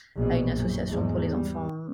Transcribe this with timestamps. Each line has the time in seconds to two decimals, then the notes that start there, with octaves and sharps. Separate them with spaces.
0.17 A#1 B2
0.55 F#2
0.88 E2 G#2
1.28 G3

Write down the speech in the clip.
à une association pour les enfants